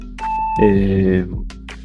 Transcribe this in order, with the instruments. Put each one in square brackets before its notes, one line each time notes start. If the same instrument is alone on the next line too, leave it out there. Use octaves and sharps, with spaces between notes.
[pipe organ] A5